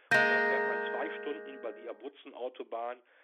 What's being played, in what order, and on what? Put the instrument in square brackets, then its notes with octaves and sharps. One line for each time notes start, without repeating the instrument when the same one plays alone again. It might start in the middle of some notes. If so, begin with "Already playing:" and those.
[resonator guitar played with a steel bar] G#3 A#3 [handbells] G6 A#6